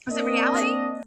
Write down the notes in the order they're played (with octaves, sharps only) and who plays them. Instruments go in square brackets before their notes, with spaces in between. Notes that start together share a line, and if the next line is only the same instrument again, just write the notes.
[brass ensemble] A#3 C4 D4 D#5